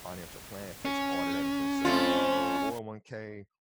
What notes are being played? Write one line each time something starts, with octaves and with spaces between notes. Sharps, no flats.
C#4
F2 A3 F4